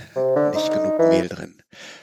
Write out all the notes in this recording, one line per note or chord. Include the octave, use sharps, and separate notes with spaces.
C3
D3
D#4
E3